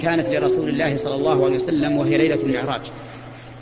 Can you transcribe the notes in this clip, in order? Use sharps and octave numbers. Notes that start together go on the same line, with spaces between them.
C5
F#4
B3
A4
F#4
E5
E4
G#4
B4